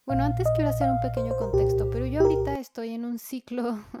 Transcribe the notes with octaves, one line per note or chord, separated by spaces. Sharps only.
A#1 A#2 F5
D#5
F5
C5
C5
A#4
C2 A#2 G4
G4
A#4